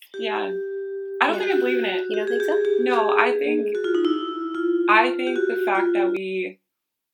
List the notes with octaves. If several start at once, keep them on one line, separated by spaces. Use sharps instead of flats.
G4
F#4
G4
F#4
G4
G#4
G4
G#4
G4
G#4
F#4
F4
D#4
E4
F4
G4
F#4
F4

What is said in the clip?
Yeah. I don't Yeah. think I believe in it. You don't think so? No, I think Mhm. I think the fact that we